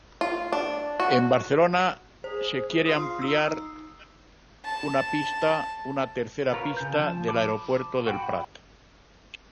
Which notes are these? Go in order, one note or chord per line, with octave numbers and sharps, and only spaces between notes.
F4
D4
F#4
G#4 C5
F4 D#6 C7
D#4 E6
A5
F4 A#4 B4 C#5
C#3 G6
F3 A5
A5 B5 D6
F#4 G5 B5